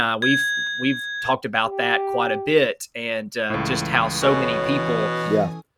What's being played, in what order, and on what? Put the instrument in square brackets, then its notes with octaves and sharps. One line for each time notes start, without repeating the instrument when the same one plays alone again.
[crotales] G#6
[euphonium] G4
[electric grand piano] C#2 A2 [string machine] E3 G#5 D#6
[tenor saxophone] B2 [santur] C#4 A4